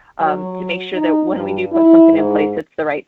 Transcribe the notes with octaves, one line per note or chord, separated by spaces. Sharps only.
F#3
D#4
G2
E4
G#2